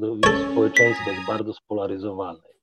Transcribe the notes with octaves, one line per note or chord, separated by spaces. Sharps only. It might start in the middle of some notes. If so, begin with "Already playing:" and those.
C#4 A4 C#5
G#5 A#5 D#6 B6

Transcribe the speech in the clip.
społeczeństwo jest bardzo spolaryzowane